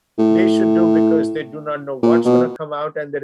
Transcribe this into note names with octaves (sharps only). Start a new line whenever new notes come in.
A2
A#2
B2